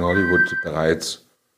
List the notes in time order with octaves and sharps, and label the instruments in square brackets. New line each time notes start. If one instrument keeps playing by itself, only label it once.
[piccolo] C6
B6
G6